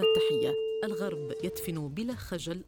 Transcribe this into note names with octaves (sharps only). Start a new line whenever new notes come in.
A4 F7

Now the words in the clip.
التحية، الغرب يدفن بلا خجل